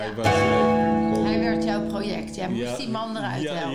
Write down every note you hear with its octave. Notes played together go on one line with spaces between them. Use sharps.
D2 E3 F#4